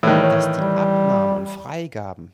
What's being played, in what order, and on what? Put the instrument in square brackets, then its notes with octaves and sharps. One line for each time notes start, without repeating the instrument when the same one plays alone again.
[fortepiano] A2 D#3 [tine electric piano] E3 [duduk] G3
[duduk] C#5
G3